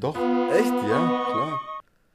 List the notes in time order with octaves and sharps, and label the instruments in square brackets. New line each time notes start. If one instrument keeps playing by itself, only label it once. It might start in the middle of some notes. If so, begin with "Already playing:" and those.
[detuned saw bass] B3 [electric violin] F4
[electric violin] D#5 C#6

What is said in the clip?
Doch, Echt? ja, klar.